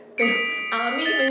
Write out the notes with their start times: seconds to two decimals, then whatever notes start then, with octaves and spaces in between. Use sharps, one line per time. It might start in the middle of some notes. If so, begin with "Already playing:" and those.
0.18 D#6 B6 C#7 D7
1.02 A6 G7